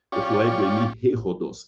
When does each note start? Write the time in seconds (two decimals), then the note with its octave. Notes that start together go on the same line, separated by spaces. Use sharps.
0.12 C#4 F4 G4 D5 C#6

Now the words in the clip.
Ele falou ego emi re rodos.